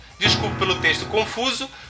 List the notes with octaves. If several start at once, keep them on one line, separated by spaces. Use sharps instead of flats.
F#1 E2 B2 A3 E4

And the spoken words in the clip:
Desculpe pelo texto confuso,